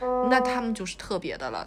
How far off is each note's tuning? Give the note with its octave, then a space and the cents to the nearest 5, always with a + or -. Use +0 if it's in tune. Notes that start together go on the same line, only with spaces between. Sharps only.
B3 +30